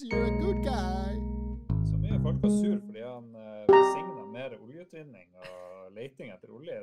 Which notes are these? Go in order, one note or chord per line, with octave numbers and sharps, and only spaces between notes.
B1 G#3 A#3 A#4 A#5 C#7
G#1
C2
G#3
G4 A#5